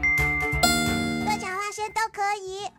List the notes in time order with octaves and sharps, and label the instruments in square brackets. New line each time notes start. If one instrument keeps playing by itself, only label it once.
[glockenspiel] C7
[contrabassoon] D#2 [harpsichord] F5